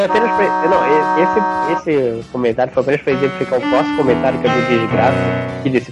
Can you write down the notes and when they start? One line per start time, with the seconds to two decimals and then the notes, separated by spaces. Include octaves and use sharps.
0.09 F#3 D#4
3.09 F#3
3.59 D4
4.06 E2
4.43 D#3 C4 C5
4.87 F#2 B2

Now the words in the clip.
é apenas pra. Não, esse, esse comentário foi apenas pra exemplificar o próximo comentário que é do Desgraça, que disse: